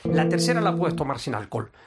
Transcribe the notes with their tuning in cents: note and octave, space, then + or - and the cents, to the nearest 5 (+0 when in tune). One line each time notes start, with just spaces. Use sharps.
E3 +30 A#3 -20